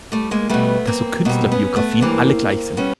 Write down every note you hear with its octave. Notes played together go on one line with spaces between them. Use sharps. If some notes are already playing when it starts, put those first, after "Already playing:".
G3 A3
G#3 A#3
B2 G3 A3 B3
A#3 C4
B2 G3 A#3 C4
B3 C#4
A3 B3
G2 E3 G3 A#3 C4
G3 B3 C#4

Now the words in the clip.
dass so Künstlerbiografien alle gleich sind.